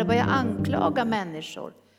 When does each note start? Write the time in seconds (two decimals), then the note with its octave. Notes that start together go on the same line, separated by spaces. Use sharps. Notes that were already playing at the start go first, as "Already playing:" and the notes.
Already playing: F3
0.09 G#2
0.26 G2
0.42 G2
0.59 G2 D#3
0.76 G2